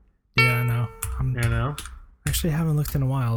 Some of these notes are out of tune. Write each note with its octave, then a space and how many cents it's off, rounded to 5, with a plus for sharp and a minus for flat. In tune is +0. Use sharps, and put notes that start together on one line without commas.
A4 +35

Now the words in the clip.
Yeah, I know. I'm You know. actually haven't looked in a while.